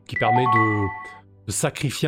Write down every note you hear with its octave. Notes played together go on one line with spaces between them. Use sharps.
B6
F#5
A5
C#6
B6